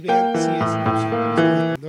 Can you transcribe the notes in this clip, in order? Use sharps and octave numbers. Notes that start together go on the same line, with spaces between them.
A#3 G5
E3
A2
A2
A#3
E3